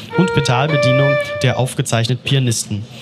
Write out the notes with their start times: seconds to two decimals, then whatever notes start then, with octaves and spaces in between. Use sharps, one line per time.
0.12 A#4
0.69 D5